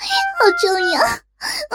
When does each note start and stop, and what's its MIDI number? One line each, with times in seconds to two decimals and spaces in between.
0.10 0.29 79
0.36 0.65 77
0.78 0.92 78
0.99 1.13 58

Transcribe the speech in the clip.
好重呀！